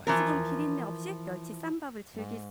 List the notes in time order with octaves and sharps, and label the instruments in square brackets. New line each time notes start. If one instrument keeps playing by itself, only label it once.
[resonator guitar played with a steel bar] E3 F3 A#4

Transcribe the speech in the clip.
맛있죠. 집은 비린내 없이 멸치 쌈밥을 즐길 어.